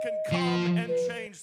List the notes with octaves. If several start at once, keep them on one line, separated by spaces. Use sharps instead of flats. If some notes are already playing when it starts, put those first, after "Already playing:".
Already playing: D#5
F3
B4